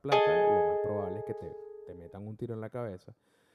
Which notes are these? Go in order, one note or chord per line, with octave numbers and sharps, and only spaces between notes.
G#4 A4 D#5